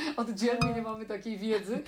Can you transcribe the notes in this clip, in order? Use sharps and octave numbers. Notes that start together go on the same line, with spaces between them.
A#3
D#6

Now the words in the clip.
oddzielnie, nie mamy takiej wiedzy.